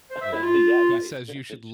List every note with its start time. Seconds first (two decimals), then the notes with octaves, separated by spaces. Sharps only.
0.11 C5
0.21 E5
0.32 E4
0.43 F4